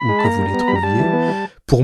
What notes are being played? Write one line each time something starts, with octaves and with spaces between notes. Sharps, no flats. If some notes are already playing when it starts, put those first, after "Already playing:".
Already playing: B5
G#3
A5
A#3 A#5
G3
B3
G3 B5
A#5
G3 A5
E3
B3
G3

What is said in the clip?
où que vous les trouviez. Pour